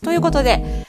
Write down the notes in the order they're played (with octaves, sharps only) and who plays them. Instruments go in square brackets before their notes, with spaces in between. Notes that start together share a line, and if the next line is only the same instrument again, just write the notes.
[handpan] G#3 A#3 B3
[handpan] D#3 B3 [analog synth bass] E3
[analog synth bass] G1
A1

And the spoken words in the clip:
ということで、